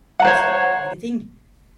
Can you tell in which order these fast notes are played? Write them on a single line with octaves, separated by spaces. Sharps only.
F#5 A#5 C5 C#5